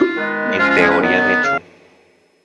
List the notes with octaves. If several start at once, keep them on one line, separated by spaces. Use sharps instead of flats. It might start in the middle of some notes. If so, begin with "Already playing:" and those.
Already playing: F4
D#3 G#3 B3
F3 G#3 C#4 F4
F4
G#4
B4
D#3 F#3 B3
C#3 F5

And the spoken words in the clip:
En teoría, Mechu,